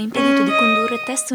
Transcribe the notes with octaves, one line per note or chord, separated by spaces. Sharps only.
C#4
D#5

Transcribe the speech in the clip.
impedito di condurre test